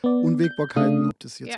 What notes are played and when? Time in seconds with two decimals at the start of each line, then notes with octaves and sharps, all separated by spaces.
0.04 B3 D5
0.44 G6
0.76 C#3 A3 D4 F5 D#6